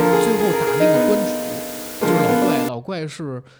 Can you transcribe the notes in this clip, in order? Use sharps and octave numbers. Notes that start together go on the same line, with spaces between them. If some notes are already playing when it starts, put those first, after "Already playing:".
Already playing: D3 F3 A#3 A#4
G#4
G#4
A#4
G#4
D#4
B3
D3 F3 G#3 A#3
A#3
B3
D4